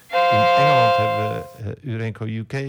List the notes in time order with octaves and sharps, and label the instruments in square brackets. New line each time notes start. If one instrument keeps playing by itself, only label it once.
[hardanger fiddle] C5 F5